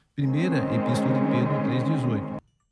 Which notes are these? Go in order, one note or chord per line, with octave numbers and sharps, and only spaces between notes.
D#3 G#3 C4 C#4